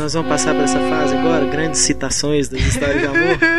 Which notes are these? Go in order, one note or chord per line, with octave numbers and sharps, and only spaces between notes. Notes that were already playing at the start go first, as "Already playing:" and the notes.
C4 F#4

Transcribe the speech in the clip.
Nós vamos passar por essa fase agora? Grandes citações das histórias de amor?